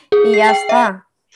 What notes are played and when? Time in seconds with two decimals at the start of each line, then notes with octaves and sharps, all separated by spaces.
0.12 G#4
0.34 C7
0.49 G5
0.69 E5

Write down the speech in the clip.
y ya está.